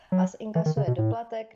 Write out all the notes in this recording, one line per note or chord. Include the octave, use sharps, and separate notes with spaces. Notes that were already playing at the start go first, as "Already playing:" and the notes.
F#3
E3
D#3
C#3
B2
A2